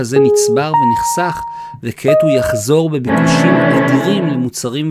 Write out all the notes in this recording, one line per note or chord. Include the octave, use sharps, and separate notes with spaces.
G#4
A#5
D#5
C3 E3 A3 C#4 D4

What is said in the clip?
הזה נצבר ונחסך, וכעת הוא יחזור בביקושים אדירים למוצרים